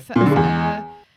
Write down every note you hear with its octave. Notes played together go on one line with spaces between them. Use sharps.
A#2
F#3
D3
C#3
E2